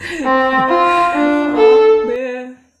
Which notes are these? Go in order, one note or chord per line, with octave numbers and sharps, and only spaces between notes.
C4
F4
D4
A4